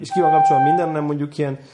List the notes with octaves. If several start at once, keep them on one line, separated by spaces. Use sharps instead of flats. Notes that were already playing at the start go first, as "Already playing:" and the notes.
G5